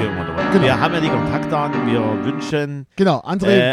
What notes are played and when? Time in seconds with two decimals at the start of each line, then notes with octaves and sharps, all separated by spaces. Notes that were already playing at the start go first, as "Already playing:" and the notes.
Already playing: F2 C#3 E3
0.38 C#2 C#3 F#3 A#3 D4
1.06 D#3 G3 A#3 D4
1.73 B2 G3 A#3 D4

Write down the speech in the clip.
wir davon. Genau. Wir haben ja die Kontaktdaten, wir wünschen Genau, André.